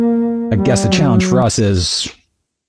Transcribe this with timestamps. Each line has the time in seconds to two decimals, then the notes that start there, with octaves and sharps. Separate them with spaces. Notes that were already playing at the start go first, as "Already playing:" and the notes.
Already playing: A#3
0.59 G3
0.92 F#3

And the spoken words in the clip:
I guess the challenge for us is